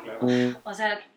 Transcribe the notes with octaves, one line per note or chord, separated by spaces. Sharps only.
B2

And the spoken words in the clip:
Claro. O sea,